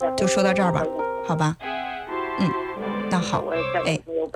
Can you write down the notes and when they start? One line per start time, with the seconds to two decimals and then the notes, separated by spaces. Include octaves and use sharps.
0.01 C4
0.24 G4
0.62 A#5
0.99 A#4
1.61 C4 G#4 E5 F#5 G5
2.08 E4 F#4 G4 C5 A5 C6
2.78 D3 G3 G#3 B3 C5 D5
3.52 C2 C5 C#5 D6 E6